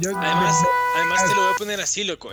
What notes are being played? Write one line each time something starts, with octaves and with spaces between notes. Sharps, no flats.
B3 E4 G4 B4